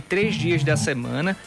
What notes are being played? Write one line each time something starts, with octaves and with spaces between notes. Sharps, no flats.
E3 G#3 A3
B2
C#3
A2 D3 G#3 A3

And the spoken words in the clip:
três dias da semana,